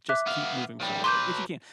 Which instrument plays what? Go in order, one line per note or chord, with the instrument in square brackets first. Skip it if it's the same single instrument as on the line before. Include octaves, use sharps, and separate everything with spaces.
[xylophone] E5 D6 F#6
[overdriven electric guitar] B3 F5
B1 G3
[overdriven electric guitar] F#3 B4 [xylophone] C6 D6 G6